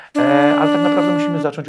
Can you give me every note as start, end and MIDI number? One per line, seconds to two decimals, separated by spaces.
0.15 1.42 62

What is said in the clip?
e, ale tak naprawdę musimy zacząć